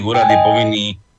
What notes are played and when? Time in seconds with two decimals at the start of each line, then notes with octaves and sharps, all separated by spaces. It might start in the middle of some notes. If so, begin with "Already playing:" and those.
0.14 G5
0.22 G#5
0.30 D#5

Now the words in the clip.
úrad je povinný